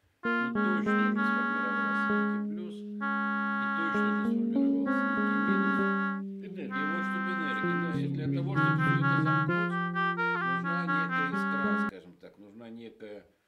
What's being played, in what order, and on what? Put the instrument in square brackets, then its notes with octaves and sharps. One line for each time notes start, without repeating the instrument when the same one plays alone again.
[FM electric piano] A#3 [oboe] F4
[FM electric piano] G#3 [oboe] C#4
[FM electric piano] G#3 [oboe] C4
[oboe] C#4
[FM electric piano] G#3
[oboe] C#4
[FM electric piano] G#3
A#3
C#4
[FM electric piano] C4 [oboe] C#4
[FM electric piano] G#3
G3
G3
[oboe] C4
[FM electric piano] F3
C#3
C#3
[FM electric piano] D#3 [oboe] C#4
[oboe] C4
[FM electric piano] C#3
[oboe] C#4
[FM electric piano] D#3
[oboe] C#4
[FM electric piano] F3 [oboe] F4
[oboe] G4
G4
A#4
F4
G4
C#4
C#4
C4
[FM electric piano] G3 [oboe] C#4
[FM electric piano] G#3